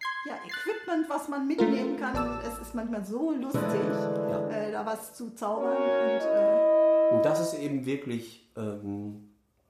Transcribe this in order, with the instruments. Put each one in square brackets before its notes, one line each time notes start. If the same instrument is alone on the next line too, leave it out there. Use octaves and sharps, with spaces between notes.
[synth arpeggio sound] C6 G#6 C7
F#6 A6 C7
A3 F4 A#4
A1 D5 A5 E6
[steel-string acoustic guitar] D3 E3 F3 G#3 A3 D4
[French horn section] C#4 F#4 A#4 C#5
E4 D#5